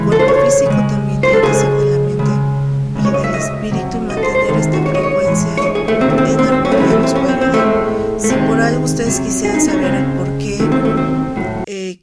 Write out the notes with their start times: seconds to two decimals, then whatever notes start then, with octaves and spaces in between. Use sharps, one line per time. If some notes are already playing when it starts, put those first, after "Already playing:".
Already playing: C#3 E3 G#3
0.12 A4
0.19 C5
0.28 C#5
0.66 C#3 G#3
1.23 C5
1.33 A4
1.43 C#3 G#3 G#4
2.19 C#3 G#3
2.95 C#3 G#3
3.05 C#5
3.14 D#5
3.24 E5
3.34 D#5
3.71 C3 F#3
4.10 D#5
4.17 A4
4.23 C5
4.35 C5
4.48 C3 D#3 G#3 A4
4.73 F#4
4.86 C#5
4.95 D#5
5.03 C#5
5.24 A2 E3 G#3
5.57 C#5
5.62 D#5
5.75 G#4
5.88 A3
6.00 C3 D#3 F#3 C4
6.10 A3
6.18 C4
6.39 C4
6.52 C4
6.65 C#4
6.72 A3
6.77 C3 E3 G#3 C4
6.90 A3
7.03 C4
7.15 C#4
7.28 C4
7.41 C4
7.53 A2 G#3 A3
8.24 A3
8.30 C3 D#3 G#3 C4
9.06 C3 F#3
9.45 G#4
9.54 D#4
9.68 D#4
9.73 C#4
9.83 C#3 G#3 C4
10.59 C3 D#3 F#3 A3
10.72 C4
10.85 A3
10.97 C4
11.36 A2 F#3